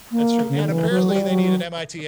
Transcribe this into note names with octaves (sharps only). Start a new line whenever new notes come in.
A#3
C#3
D3
D#3
E3
F#3
G3
F#3